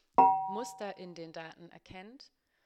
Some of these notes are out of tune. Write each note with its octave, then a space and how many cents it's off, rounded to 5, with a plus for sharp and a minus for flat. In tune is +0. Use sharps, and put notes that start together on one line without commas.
G5 -45 A#5 +40